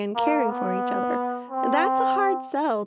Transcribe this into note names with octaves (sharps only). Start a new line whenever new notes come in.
A#3
B3
C4